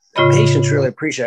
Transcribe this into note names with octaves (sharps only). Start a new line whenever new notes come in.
A2 C#3 F4 C#5 D#5 B5